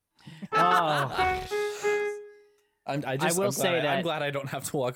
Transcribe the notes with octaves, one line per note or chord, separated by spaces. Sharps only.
A4
F#4
G#4
G#4